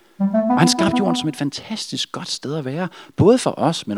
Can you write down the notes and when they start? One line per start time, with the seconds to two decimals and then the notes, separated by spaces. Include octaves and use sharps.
0.20 G3
0.34 A3
0.49 B3
0.63 B3
0.78 E4
0.93 B3
1.08 B3